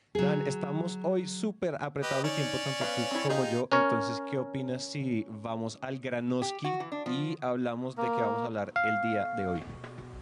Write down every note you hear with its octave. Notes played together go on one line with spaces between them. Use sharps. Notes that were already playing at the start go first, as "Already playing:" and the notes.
F#3 G#4
G4 B4 D#5
C#4 D#4 C#5 D5
B3 F5
C4 E4
D#4 F4 G4 G#4 D#5
C#4 A#4 C#5
G4
F#4
E3
D4
F3
A#3
F5